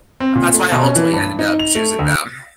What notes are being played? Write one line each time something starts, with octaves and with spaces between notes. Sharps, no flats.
C4
A#2
A3
B2
C#4
E3
G2
D#4
F7
A3
D2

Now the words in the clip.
that's why I ultimately ended up choosing them.